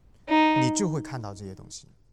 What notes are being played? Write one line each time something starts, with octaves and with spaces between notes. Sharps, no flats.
D#4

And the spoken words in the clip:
你就会看到这些东西，